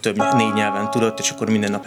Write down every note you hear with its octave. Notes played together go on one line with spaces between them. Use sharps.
C#4 E5 G#5